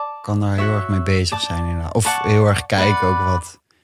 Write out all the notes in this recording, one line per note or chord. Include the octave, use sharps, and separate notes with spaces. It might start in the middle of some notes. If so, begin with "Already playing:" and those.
Already playing: D5 A5 D6
F#4 C#5 E5
D5 A5 D6
D5 F#5 A5 C#6
B4 D5 F#5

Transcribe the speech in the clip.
kan daar heel erg mee bezig zijn inderdaad. Of heel erg kijken ook wat.